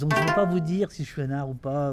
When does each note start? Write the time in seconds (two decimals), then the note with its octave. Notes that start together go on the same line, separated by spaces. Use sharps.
0.11 A3
0.16 G4
0.22 E4
0.28 F4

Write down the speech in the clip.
Donc je vais pas vous dire si je suis un art ou pas.